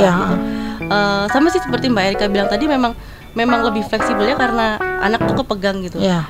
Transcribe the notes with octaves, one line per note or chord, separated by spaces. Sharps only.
A3 C#4
E3 D7
F#5 B5 D6 F#6 G#6 A#6
B2 E3
F#4 A4 B4 C#5 F#5
A#4 D5 D#5 F5
C#4 E5
C4 D#4 G4 C#5 E5 F#5
G4
F#4
C2 A2 E3 E4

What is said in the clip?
lah gitu Eh, sama sih seperti Mbak Erika bilang tadi memang memang lebih fleksibelnya karena anak tuh kepegang gitu Iya.